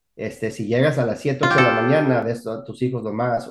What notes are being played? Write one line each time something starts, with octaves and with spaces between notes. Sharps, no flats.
F4
G4
A4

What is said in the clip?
este, si llegas a las 7, 8 de la mañana, ves a tus hijos nomás